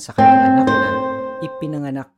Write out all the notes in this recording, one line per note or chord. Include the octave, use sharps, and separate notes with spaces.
C4
C5